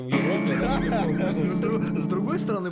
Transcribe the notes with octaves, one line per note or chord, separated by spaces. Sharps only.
D3 F3 G#3 C#4 E4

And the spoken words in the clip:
в Европе, да? С другой стороны,